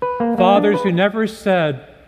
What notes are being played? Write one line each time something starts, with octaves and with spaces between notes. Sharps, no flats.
B4
A#3
A#3
D4
B4